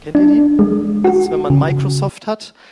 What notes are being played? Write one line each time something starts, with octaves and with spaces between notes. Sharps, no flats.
D4
G#3
F#4
C#3